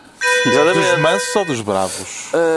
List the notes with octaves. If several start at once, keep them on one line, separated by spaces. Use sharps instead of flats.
B4 G6 A#6 D#7